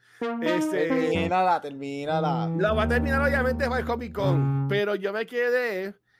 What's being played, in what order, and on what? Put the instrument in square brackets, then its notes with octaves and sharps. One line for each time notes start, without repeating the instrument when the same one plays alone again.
[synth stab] A#3
D#4
C4
F#2
[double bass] E3
D#2
C#3